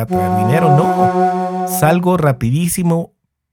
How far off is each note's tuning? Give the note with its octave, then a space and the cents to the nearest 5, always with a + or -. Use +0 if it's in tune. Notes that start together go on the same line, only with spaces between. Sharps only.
F#3 -30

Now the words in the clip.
a traer dinero. No, salgo rapidísimo